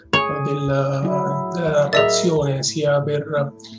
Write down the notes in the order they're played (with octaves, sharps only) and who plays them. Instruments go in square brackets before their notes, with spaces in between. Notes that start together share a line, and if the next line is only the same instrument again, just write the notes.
[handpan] G#4 [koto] C#5
[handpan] F#3 E4
[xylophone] G#4 D#5 A6 [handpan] A#4 [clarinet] E5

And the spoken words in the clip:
del, della narrazione, sia per